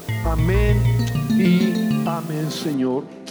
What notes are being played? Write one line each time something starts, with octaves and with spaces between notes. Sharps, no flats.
A2
A#1
A#2
A#1
A#2
A#2
A#3
D3
A3
F3
A3
A3
D3
D#3